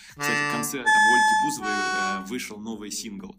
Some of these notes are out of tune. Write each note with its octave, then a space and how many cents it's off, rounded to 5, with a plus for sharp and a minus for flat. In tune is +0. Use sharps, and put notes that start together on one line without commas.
D3 -10
A5 -30
F#4 +10